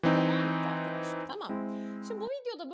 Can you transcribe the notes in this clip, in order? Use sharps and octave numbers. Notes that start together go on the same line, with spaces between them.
E3 C4 D#4
G#3 C4 E4